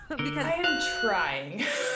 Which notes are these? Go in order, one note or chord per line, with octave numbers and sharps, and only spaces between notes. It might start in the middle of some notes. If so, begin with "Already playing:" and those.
D3 A#4
F#4 C5 F5 F#6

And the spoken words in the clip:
because I am trying.